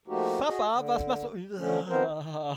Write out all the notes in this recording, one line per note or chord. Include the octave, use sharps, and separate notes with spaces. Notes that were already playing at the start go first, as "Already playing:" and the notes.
F3 A3 A#3 D#4 F#4 G4
F#4 G#4 D#5
D3
D3 F3 A3 C#4
F3 B3 C4 A#4 C5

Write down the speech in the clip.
Papa, was machst du?